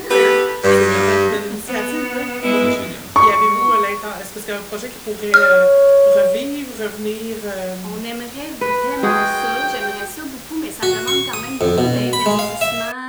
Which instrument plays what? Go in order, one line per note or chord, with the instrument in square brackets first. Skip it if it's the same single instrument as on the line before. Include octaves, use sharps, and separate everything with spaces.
[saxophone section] B3 G4 A4 B4
G2
[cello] B3
[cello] G#3 E4 [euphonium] B3
[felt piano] C#6
[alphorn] C#5 [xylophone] F6
[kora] B4
[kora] G#3 F#4 G#4 [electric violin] G5
[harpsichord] F#4
C#6
D#6
F2
B2
B5
G#3
F5
E5